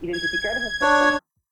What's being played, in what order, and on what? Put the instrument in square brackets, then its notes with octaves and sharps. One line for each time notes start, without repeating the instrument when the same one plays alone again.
[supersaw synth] G#6
[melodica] D4 C#5